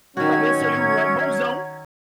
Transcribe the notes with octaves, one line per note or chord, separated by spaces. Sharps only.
D#3 F#3 C#4 F#4 G#6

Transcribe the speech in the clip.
Talvez seja um Rumblezão.